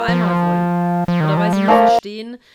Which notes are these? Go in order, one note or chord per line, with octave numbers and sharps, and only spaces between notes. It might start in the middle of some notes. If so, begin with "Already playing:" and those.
Already playing: A#3 F4 A#4
F3
F3
D#3
F3
G3
F3 A3 A#3 F4 A#4 D5